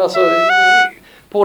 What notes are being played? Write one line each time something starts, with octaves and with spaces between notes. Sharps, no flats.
E5
F#5